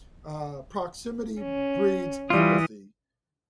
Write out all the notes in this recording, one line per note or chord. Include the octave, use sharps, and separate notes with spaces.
C#4
E3 G3 F4 D#6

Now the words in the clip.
uh, proximity breeds empathy,